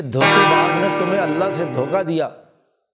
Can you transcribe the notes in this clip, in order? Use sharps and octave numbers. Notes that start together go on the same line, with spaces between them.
A#2 D#3 G3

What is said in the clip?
دھوکے باز نے تمہیں اللہ سے دھوکہ دیا۔